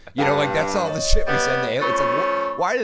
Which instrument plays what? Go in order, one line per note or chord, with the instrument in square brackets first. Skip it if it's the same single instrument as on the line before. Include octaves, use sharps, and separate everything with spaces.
[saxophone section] G2 [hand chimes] F5 G5 A5
[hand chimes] C#5 D#5
[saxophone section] G3 B3
[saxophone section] F3 A3 C#4 [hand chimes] B5 C#6 A6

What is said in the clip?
You know, like that's all the shit we send to aliens. It's like, wh- why do